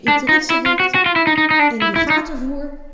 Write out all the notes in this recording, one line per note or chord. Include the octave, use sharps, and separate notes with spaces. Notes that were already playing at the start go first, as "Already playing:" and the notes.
D4
D#4
E4
F4
F#4
F#4
F4
E4
D#4
D#4
D#4
D4
E4
E4
D#4